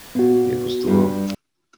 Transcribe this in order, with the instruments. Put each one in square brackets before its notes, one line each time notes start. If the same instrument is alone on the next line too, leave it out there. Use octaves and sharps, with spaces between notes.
[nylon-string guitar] A#2 [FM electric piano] B3 F#4
[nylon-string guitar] G2 G3